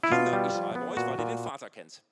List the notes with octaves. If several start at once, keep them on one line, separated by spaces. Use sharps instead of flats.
E4
B2 F4
G3
F3
B3
A#2 F#4
A#2